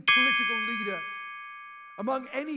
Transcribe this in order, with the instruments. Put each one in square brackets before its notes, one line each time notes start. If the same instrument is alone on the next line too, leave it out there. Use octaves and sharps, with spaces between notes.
[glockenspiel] D6 G#6 C7 C#7 D#7 G7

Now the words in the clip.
political leader among any